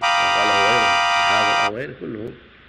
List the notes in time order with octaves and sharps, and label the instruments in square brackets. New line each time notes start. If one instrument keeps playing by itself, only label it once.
[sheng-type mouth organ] F5 G5 A#5 B5 D6 D#6